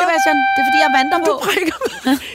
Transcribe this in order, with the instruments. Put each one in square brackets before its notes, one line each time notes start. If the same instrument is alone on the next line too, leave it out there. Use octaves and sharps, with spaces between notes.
[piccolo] G5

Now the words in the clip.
Sebastian. Det er fordi, jeg vandrer Du på. brækker mig.